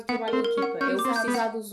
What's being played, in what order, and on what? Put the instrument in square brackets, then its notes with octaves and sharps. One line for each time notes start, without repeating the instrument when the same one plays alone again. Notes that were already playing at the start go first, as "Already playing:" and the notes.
[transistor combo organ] B3 [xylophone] F#5
[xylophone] A#4
[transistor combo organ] C4
[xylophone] A#4
[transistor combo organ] C#4
[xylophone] F#5
[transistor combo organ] C#4 [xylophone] G6
[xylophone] D6
[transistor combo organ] C4
[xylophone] G6
[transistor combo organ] B3
[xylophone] F#5